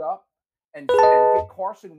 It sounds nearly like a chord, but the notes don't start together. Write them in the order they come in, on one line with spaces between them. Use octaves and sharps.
B4 G#4 A5 D#5